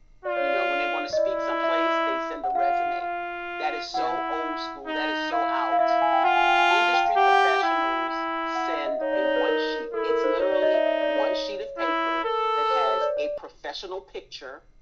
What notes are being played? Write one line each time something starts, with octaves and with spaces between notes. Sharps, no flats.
F4 D5
C#5
D5
D#5
E4 D5
E5
F#5
F4 F5
F4
E4 F#5
D#4
E4 F5
F5
E4 E5
F5
G#5
G5
F4 F#5
G#5
G5
G#5
A5
G5
F5
G4 F#5
F#5
G5
E4 G5
E4
F#5
E5
D#5
D#4 C#5
D5
C#5
B4
A#4
E4 A4
A#4
C5
D#4 C#5
D5
D#5
E5
E5
D5
C#5
E4
A4 A#4
C5
C#5
D5
D5